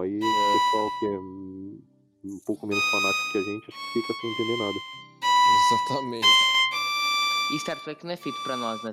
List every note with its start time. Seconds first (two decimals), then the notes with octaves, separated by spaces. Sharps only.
0.22 B5
2.73 D#6
3.73 C#6
4.22 C6
5.23 B5
6.22 C6
6.72 D6
8.22 D6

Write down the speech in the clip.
Aí é. o pessoal que é um pouco menos fanático que a gente, acho que fica sem entender nada. Exatamente. E Star Trek não é feito para nós, né?